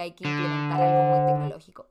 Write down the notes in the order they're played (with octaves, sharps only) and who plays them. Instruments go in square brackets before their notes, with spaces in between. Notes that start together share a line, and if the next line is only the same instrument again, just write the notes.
[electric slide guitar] D3
[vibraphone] C5 F#5